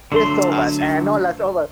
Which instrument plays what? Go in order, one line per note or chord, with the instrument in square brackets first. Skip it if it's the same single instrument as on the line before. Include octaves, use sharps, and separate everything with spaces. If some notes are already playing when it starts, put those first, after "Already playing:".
[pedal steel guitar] D3 F#3 A3 D4 C6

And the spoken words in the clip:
¿Qué ovas? Ah, sí. Ah, no, las ovas.